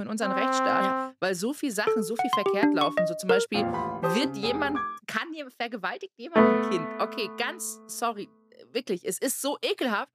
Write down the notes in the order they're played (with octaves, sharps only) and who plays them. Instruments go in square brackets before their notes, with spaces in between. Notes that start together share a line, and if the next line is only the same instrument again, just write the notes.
[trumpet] C4
[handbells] A4
F#5
C6
G4
D4
C#6
D#5
A#4
[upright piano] E1 F2 A#2 F5
D#1 A1 F4 B5 C6
G4 C5 A5 D#6
C#3
F1 G#4
D6 G#6
[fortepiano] A3 B3